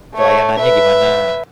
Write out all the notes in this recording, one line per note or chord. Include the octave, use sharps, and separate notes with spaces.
A3 C#5
B4 E5